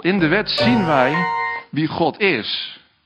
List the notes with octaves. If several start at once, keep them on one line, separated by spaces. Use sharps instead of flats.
G1
G1 B2 A#4 D5 F#5
A#5 C6